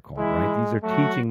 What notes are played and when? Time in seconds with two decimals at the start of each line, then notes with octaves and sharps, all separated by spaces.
0.17 E3 G#3 E4
0.83 F#3 A3 F#4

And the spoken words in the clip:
called, right? These are teaching